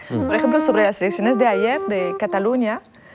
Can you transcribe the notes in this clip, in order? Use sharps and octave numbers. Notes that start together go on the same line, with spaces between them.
D#4
C4
D#4
F4
F4
G4
A#4
G4
G4
F4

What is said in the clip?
Mm. Por ejemplo, sobre las elecciones de ayer de Cataluña,